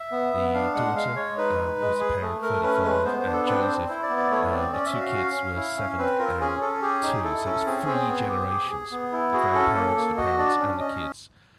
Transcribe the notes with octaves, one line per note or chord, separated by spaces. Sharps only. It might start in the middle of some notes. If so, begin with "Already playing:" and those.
Already playing: E5
B3
B3
D4 F5
G#3 F#5
G#3 F5
G#3 C#5
D#4 B4
D#4
G#3
G#4
A3
A3 A#4
C#4 B4
G#3 B4
B3 C5
C5
D4
A4
C4 B4
C5
C4
E4 C5
D5
B3
D5
A3 C#5
C4 D5
C#4 D5
E5
F#4
F5
C#4
C#4
E4
C#4
C4 B4
F4 A#4
C#4 G#4
C#4 A4
G4 G#4
D#4
E4 A4
C#4 A4
C4 G#4
C4
B3
G4
G#4
G#4
B3
E4
F#4 G#4
C#4 A4
A#3 A4
A#3
F#4 D#5
D4 D5
C#4
C#4 D#5